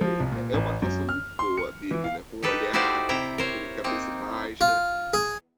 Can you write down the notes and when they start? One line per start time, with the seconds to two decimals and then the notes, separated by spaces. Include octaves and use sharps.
0.01 F3
0.20 C2
0.32 A#2
0.54 A1
0.82 F#2
1.09 F6
1.39 C6
1.57 C#7
1.91 E3
2.04 F5
2.43 D#4 G4 A4 B4
2.73 D#4 E4 F#4 G4 C5 D5
3.09 C3 E4 G5 A#5
3.38 A#4 C5 C#5
3.84 A#3 C4 D#4
4.61 F4
5.13 G#4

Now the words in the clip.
é uma atuação muito boa dele, né? Com o olhar, ele cabeça baixa,